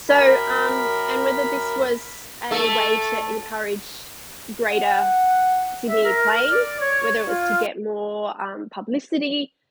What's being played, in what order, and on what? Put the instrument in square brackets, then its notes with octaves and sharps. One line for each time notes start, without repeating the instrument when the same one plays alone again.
[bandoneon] F#2 A#4 B5
[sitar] A3 A4
[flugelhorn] F#5
[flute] E5
A#4
F6
D5
C#5
F4